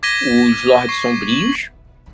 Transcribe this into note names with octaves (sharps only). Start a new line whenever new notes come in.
D6 G#6 A#6 B6 D#7 G7
A#6
C#6 C7
F#7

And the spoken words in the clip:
os Lordes Sombrios.